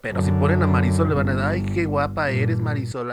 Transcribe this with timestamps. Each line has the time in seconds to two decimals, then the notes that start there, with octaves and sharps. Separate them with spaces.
0.10 F#2 D3
1.11 G1
2.23 G2 A#2